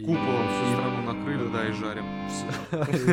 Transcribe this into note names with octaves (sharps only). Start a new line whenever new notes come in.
G3 B3 D4 G4 B4
G#2 D#3 G3 C4
G2 D3 G3 C4 F4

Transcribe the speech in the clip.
и- Куполом всю и- страну накрыли, э, да, и жарим.